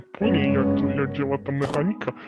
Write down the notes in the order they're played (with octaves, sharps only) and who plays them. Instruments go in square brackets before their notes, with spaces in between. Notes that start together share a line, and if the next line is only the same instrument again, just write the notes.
[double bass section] F#1 G2 G#3 B3 C#4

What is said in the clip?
w płynie i jak, to, jak działa ta mechanika.